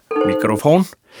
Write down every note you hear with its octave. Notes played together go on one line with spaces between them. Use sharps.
A4
D#4
C5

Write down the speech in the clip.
mikrofón,